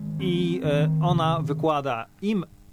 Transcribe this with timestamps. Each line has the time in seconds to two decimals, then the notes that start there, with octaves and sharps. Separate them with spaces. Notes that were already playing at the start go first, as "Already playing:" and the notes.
Already playing: D#3 G#3
0.19 C4
0.64 D#3
1.08 C3